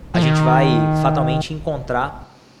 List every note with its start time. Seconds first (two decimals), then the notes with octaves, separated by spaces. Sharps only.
0.15 F3
0.23 D#3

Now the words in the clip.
a gente vai fatalmente encontrar